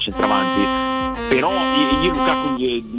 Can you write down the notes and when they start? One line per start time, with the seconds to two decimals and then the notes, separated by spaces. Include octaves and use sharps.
0.15 C4
1.16 A#3
1.49 C4
2.16 C4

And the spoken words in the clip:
centravanti, però io Lukaku eh,